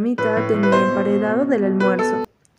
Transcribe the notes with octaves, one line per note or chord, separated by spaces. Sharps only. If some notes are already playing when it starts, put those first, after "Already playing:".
A2 B4
A2
A2
B4
B2 C5
B2
B2
B2
B2
B2
B2 B4
B2 A4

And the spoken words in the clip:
mitad de mi emparedado del almuerzo.